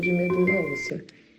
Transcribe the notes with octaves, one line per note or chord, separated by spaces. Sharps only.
D7
F#4
C7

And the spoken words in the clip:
de medula óssea.